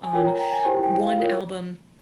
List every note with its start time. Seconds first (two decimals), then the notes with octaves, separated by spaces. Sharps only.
0.03 G#5
0.13 F4 A#4 C#5 G5
0.27 A#5
0.39 G5
0.53 G#5
0.65 E4 G4 C5 G5
0.83 G5
1.01 F5
1.18 F4 A#4 C#5